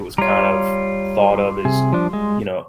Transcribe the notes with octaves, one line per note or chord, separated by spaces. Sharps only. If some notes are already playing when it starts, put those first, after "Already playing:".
G3 F4 C#5 A#5
C3 G#4
F3 D4
G#3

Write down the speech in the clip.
was kind of thought of as, you know,